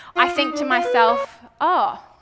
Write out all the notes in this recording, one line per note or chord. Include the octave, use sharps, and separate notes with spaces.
F4
D#4
D4
F4
B4
C#5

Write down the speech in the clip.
I think to myself, oh,